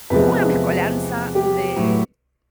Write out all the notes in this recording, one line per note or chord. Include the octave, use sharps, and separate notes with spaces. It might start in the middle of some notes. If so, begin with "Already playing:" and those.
E2 C3 F3 G#3 B4
G4
A2 F#3